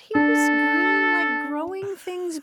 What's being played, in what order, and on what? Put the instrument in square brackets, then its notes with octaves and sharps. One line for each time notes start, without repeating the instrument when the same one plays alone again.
[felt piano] D4 [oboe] A4